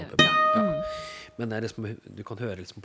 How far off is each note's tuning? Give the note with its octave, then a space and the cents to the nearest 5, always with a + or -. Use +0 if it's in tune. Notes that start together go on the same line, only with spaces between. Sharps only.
D#5 -5